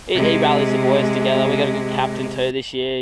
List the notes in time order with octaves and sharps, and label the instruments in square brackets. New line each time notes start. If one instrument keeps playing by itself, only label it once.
[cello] C3 G#3